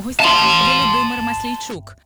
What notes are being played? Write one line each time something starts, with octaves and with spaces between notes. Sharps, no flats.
A5 C6